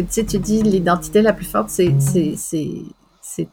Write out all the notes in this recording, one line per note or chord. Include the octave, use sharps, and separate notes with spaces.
F#3
D#3
C#3
D#3
D#3
C#3
F#3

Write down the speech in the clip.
tu sais, tu dis l'identité la plus forte, c'est